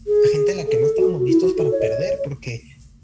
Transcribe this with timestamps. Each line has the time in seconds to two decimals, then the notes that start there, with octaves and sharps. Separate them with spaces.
0.07 G#4
0.67 A4
0.97 F#4
1.27 E4
1.41 F#4
1.57 A4
1.72 C#5
1.81 D#5
1.86 C#5